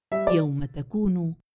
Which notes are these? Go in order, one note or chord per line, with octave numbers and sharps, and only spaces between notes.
G3 E5
D5